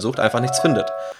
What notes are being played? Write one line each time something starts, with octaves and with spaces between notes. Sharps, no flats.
F5
F#5
C#5
E5
C#5